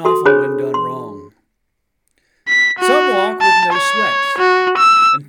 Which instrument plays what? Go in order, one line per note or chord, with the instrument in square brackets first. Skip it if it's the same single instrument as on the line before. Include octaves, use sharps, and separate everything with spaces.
[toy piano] F#4 A4 C6 D#6
D4 G#4 C5 C#5 B5
C6
[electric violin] B6
F#4
A5
C#5
F#4
E6